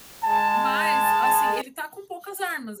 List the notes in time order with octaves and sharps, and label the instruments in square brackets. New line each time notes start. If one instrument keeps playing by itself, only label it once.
[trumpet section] G#3 G#5 A5